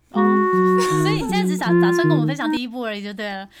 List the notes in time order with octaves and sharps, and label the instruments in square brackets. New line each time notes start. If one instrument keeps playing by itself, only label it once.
[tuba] G#3 [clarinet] F#4
[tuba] F#3
D#3
F#3
[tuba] F3 [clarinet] F4
[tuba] D#3
[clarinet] D#4